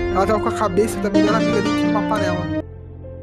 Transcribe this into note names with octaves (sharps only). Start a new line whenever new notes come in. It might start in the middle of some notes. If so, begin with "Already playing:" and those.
Already playing: F2 F4 F5
G3
G2
G2
G2
G3
G3
A#2 D#4 D#5
D4 D5
F3
D4 D5
A#2 A#4
A#2 D4 D5
F3
F3
G2 D#4 D#5
D#3